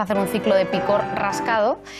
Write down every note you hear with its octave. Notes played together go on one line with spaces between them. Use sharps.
B1 A2 G3 B3 B4
C#5
C#2 B2 G3 C#4 G5
A5
G5
G1 E3 G3 D4 A5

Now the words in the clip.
a hacer un ciclo de picor rascado